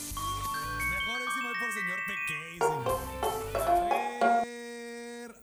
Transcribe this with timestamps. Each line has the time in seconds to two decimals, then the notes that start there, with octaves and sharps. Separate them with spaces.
0.17 C#6
0.39 C#6
0.54 G6
0.80 C#7
1.00 G7
1.15 G6
1.27 D6
1.41 E7
1.55 A#6
1.76 B6
1.98 E7
2.17 D#7
2.61 A#4
2.86 C5
3.23 A4
3.55 E5
3.67 F4
3.91 G#5
4.21 A#3